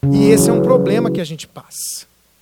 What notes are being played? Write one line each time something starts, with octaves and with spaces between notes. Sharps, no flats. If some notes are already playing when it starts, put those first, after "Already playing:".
C#3
F#3
F#3
E3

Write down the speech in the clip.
E esse é um problema que a gente passa.